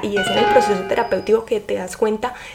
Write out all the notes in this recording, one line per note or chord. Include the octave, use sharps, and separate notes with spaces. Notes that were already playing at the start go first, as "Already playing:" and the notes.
F#5
F5
G#4
G4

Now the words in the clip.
Y es en el proceso terapéutico que te das cuenta